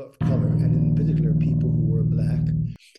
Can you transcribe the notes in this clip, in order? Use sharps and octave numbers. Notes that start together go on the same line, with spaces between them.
D#1 A#1